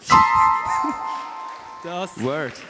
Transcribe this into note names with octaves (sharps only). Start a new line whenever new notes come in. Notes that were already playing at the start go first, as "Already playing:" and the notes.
A5 A#5 C6 D#6 E6 B6